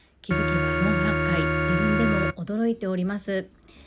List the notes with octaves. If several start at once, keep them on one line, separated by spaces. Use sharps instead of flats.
D#2 F4 C#5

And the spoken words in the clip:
気づけば400回自分でも驚いております。